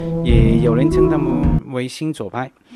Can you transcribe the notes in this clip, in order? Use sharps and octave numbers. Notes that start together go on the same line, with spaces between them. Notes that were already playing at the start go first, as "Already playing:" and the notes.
Already playing: E3
C#3
D#3 G#3
A#3
E4
E4
E3 F#4
E4
D#4
B3
D#3 A#3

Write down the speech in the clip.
也有人称他们为新左派，